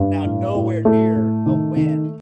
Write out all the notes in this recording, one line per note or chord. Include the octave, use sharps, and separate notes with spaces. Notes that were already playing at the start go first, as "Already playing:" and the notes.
Already playing: G2
A2
A2
A2 A3
A2
D#3
D#3